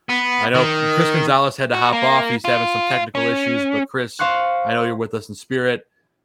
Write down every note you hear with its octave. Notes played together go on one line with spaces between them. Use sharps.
B3
D#3
F#4
A#3
F4
C#4
C5 F5 C6 C#6 F#6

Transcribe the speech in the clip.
I know Chris Gonzalez had to hop off. He's having some technical issues, but Chris, I know you're with us in spirit.